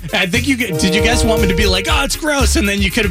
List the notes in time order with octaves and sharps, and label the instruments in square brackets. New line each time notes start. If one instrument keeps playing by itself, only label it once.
[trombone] D#3 [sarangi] A#4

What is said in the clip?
I think you did. You guys want me to be like, "Oh, it's gross," and then you could have